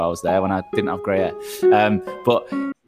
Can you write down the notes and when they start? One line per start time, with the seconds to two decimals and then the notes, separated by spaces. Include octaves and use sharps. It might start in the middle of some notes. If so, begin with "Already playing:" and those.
Already playing: C#5
0.28 G#5
0.73 G#4
1.18 G#4
1.62 F#4
2.07 C5
2.52 C#4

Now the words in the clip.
i was there when i didn't have grey hair. Um, but